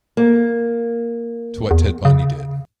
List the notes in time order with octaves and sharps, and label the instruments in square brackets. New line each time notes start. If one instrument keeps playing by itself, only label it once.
[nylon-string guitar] A#3
[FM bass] E2
C#3